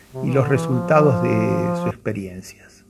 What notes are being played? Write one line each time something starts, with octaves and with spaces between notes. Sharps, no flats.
C3
E3
D3
E3
F3
F3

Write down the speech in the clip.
y los resultados de sus experiencias.